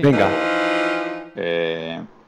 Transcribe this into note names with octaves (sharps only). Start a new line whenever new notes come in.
E3 F3 D#4 F4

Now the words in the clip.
Venga. O, eh,